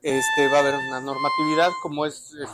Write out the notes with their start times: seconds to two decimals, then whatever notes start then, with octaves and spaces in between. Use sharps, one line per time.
0.13 A5
1.13 C6